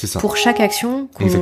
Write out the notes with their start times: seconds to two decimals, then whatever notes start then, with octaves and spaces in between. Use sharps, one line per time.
0.24 G#4 E5
0.41 G5
0.58 G5